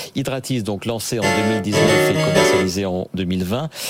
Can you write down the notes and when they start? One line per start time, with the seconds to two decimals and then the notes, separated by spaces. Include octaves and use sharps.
1.22 A3 C#4 D4 F4
1.72 G2 A#2 D#3 A3 C#4 E4
1.87 D#3 F#3 C#4 D4 F#4
2.14 D#3 C#4
2.35 F#3 G3 A3 B3 C#4 D4